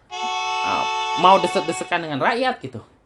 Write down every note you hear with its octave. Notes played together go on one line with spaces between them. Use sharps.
F#4 A4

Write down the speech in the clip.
uh, mau desek-desekan dengan rakyat gitu.